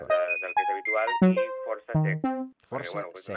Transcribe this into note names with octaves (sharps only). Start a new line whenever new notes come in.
D#5
D#7
G#5
C7
A#5
F#3
C5
D#3
C4